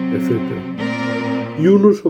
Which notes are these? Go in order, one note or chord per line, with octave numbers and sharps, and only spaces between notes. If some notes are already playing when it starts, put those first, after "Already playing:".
Already playing: C3 F#3 C4
A#2 A3 C4 A#4 D5